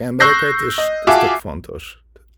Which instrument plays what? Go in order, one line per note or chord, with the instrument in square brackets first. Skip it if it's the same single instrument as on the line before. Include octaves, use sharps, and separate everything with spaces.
[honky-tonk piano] C#6 E6 F#6 G6 A#6 C7
D#5
F4 F#4 G#4 E5 A5 D6